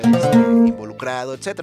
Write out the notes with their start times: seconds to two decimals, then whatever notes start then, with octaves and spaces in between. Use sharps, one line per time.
0.04 A#3
0.13 F3
0.23 D3
0.32 A#3